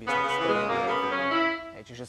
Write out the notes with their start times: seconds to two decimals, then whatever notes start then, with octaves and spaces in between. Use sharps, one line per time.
0.07 C#3 B3
0.21 C#3
0.28 B3
0.38 E3
0.48 C#3 G#3
0.68 F#2 A#3
0.85 C#3 B3
0.99 F#2
1.11 C#3 C#4
1.31 E4